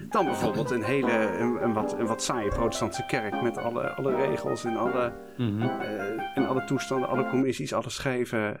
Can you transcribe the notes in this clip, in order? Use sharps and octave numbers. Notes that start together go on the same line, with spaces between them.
G#5
G5
G#3 C4 D#4 G4 F#5
C5
B4
C5
A3 C4 D#4 F#4 B4
A#4
G#4
G4
G3 B3 D4 G#4
C5
C#5
C5
C#5
C4 F4 D5
E5
G5
G5
G#3 C#4 F4 G5
F#5
F5
G3 A#3 D#4 G4 E5
D5
D#5
G5
G3 A#3 C#4 F#4 F5
G#3 C4 E4 G4 F#5
F#5
F5
G5
G#3 C#4 F4 F#5
F5
F5
G5
A3 C4 F4 F5
F5